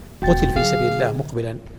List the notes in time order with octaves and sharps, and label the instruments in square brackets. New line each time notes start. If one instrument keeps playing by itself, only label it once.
[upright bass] E1 [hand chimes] F#4 G5 A6
[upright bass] D3 F#3 [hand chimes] G#4 [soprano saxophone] F5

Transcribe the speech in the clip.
قتل في سبيل الله مقبلا